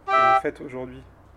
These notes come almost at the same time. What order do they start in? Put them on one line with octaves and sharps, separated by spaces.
G4 G5 E5